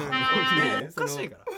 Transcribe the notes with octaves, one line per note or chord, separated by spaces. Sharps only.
C4